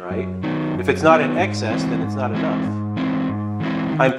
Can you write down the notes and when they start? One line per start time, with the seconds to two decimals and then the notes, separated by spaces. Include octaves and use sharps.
0.11 F#2
0.43 D#3 F#3 B3
0.75 F#2
1.07 D#3 F#3 B3
1.39 G#2
1.70 E3 G#3 C4 E4
2.02 G#2
2.33 E3 G#3 C4 E4
2.65 G#2
2.96 E3 G#3 C4 E4
3.28 G#2
3.60 E3 G#3 C4 E4
3.92 D#3